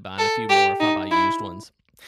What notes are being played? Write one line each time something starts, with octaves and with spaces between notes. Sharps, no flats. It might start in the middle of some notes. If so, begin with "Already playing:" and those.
A4
G4
D#4
E4